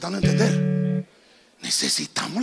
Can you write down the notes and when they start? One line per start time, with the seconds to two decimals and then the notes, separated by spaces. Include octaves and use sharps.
0.23 D3 F#3